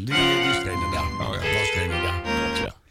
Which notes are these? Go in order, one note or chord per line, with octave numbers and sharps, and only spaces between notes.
C#3 F3 A#4 F5 F#5 F#6
G2 B2 C6
G#4 A4 B4
F3 F4 G4
D#2 G#3 C#4 A#4 G6